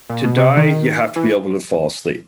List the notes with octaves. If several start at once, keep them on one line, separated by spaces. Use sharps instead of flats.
A#2
B2
C3
D#3
E3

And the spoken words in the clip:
to die, you have to be able to fall asleep.